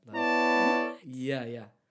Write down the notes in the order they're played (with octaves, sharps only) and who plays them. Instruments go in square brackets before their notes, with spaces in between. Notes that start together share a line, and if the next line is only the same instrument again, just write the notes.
[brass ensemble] B3 E4 C#5 D5 A5